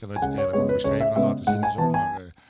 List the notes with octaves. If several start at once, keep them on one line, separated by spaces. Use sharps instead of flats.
G#5
C#2 F#5
C#5
C#3 G#3 B3 C#5
B4
C#2 C#5
E5
C#3 G#3 B3 E5
G#2 F#5
G#5
E3 B3 A5
G#5